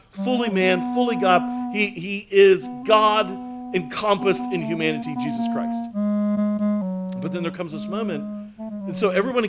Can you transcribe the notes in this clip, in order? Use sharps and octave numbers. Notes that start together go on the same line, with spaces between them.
G3
G#3
A#3
F#3
B3
B3
C4
B3
B3
B3
A3
A3
A#3
B3
B3
A#3
A#3
G#3
G#3
G#3
F#3
G#3
A3
G#3
G3
F#3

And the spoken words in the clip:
fully man, fully God. He, he is God encompassed in humanity, Jesus Christ. But then there comes this moment, and so everyone